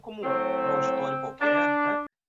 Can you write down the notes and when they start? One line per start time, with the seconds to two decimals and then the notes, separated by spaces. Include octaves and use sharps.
0.23 A2 F#3 C4
1.41 D4